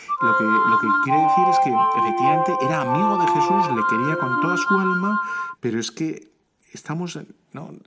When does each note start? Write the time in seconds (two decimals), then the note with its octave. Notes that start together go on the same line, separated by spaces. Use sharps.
0.09 D6
0.19 C5 C6 F6
0.49 A4
0.78 D4
1.08 D4 G5 C6
1.39 C5
1.68 A4
1.97 F4
2.26 C5
2.56 C5
2.86 F4 A5 D6
3.16 F4
3.46 C5
3.75 C5 C6 F6
4.05 F4
4.34 D4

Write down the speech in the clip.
Lo que, lo que quiere decir es que efectivamente era amigo de Jesús, le quería con toda su alma, pero es que estamos.